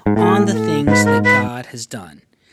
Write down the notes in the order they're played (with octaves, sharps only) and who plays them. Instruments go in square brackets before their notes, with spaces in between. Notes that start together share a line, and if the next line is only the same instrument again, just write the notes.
[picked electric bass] G#2
[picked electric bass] A2 [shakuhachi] A4
[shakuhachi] G#4
A#4
A4
[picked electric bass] G#2 [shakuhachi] B4
[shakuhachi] A#4
B4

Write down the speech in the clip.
on the things that God has done,